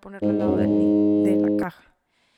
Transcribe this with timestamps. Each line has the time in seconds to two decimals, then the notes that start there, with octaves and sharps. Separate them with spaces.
0.22 G#2
0.39 G#2
0.47 F#2
0.56 G#2